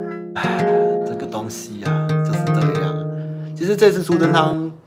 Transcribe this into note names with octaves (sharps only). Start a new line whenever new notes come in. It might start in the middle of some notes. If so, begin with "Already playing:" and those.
Already playing: F3 G#3
F#3 A#3
F3 G#3
D#3
D#3
F3
D#3
D3
D#3
F#3
D3 F3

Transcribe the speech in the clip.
这个东西啊，就是这样。其实这次苏贞昌，